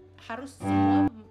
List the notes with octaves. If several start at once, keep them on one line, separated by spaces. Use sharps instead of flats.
G2